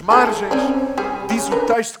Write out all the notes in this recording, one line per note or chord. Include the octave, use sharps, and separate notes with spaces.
A3 G#4 A4
C4 C#4 D5
G3 G#4
C#3 C#4
D3 A#4 B4